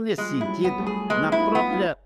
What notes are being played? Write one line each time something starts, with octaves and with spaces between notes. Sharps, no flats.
F3 G3 G#3
G3 E4
F#3 G#3
B3
G3 A3
G#4
G#3 A3 B3
E4
D#4 F4
B3
D#4 F4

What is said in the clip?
nesse sentido, na própria